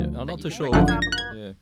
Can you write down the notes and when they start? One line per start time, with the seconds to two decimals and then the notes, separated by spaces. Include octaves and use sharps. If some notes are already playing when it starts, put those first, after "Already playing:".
Already playing: D2 F3
0.72 G#1 F#2 D3 F3 F#6
0.88 G#6
1.02 A#6
1.12 F#6
1.18 G#6